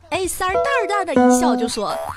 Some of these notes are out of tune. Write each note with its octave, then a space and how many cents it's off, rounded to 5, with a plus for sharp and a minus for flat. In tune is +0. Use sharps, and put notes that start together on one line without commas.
B4 +0 E5 +45
B3 +20 F#5 +0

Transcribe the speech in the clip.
哎，三儿淡淡的一笑就说，